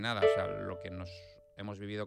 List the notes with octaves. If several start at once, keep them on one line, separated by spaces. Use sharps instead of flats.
A4 D5 E5